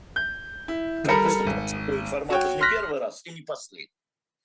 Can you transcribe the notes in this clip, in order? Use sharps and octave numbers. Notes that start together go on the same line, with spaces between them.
G6
E4
G3 A4 A#4 A#5 B5 C#7
G#1
F#4 C#5 G5
C6 F6 F#6 A#6 B6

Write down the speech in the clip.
Как ну, поступать с такой информацией? Это же не первый раз и не последний.